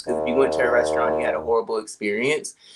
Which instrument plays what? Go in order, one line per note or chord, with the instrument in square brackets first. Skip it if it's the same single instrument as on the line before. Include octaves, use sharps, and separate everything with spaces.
[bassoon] D#2